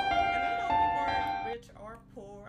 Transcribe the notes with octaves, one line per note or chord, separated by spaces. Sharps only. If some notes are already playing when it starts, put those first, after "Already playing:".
Already playing: G5
F5
A5
G5